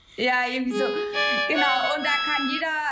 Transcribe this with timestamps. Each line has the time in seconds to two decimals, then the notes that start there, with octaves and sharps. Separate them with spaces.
0.72 G#4
1.14 D5 G#5
1.53 C#5 F#5
2.00 E6 G#6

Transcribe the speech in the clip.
Ja, irgendwie so. Genau. Und da kann jeder